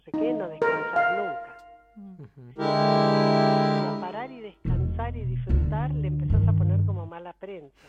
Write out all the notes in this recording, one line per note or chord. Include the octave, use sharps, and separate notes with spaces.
D#4
A#4
F5
D3 G#3 E4 G4 A#4
E1 B2
D2 D3
G2 D#3